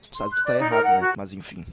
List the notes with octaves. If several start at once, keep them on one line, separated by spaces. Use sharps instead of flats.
C6
F#6
D5
D#4
A#4
F#5
F#4